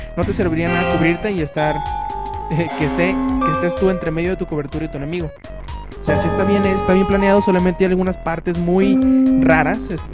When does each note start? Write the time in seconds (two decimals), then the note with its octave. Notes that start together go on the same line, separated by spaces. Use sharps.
0.22 E2 A2 C4
0.66 F3 G4 C5
1.57 F#4 G#5 A5
2.67 C4 C#5 F5
3.41 C5 D6
6.07 F#1 G#4 D5 G#6
7.20 A#5
8.82 C4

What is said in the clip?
no te serviría nada cubrirte y estar. eh, que, esté, que estés tú entre medio de tu cobertura y tu enemigo. O sea, sí está bien, está bien planeado, solamente hay algunas partes muy raras